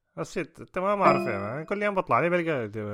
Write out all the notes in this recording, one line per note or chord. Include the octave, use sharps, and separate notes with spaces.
G3 F4 E5 D#7